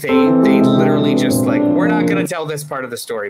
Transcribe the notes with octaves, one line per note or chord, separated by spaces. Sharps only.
C4 A4
E3
G#3 G4
C3
D4 G4
F#3 A4
B3 B4
A#2 C5
D4 C#5
F3
A#3
C#3